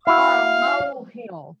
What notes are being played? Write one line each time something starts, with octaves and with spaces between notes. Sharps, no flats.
E4 F#4 F5